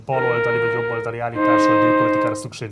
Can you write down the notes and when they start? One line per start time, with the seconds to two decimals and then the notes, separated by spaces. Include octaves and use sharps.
0.15 A#4
1.36 D#4 C5